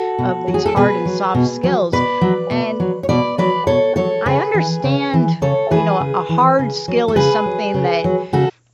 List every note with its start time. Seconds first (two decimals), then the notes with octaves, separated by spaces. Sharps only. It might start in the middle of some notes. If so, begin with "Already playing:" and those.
Already playing: F#4 A4
0.18 B2
0.48 F#3
0.54 G#4
0.66 A4
0.76 B2 G#4 B4
1.05 F#3
1.35 B2
1.63 F#3
1.92 B2 B4 D5
2.21 F#3
2.51 B2
2.80 F#3
3.03 C#5
3.09 B2 B4 D5
3.38 F#3 B4 D5
3.67 B2 A4 C#5
3.96 F#3 A4 C#5
4.26 C#3 G#4 B4
4.54 E3
4.84 C#3
5.13 E3
5.42 C#3 A4 C#5
5.71 E3 G#4 B4
6.00 C#3
6.29 E3
6.59 C#3
6.88 F#3
7.08 A4
7.16 C#3 G#4 B4
7.46 F#3
7.74 C#3
8.04 F#3
8.33 C#3 F#4 A4